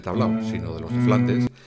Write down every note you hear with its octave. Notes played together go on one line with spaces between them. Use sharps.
A2
B2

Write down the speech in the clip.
Tablao, sino de los de Flandes,